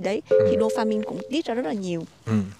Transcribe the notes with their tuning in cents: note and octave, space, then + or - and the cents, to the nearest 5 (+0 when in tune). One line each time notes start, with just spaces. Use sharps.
A4 -35 C5 +0